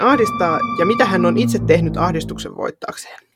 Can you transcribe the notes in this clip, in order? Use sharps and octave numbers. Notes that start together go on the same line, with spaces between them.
D6
A#2
A1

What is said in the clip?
ahdistaa, ja mitä hän on itse tehnyt ahdistuksen voittaakseen.